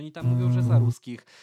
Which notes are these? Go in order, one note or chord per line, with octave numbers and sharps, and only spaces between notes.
B2
A#2